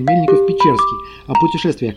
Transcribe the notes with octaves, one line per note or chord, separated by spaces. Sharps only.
F5
G4
B5
D6
A#5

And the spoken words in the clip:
Мельников-Печерский, о путешествиях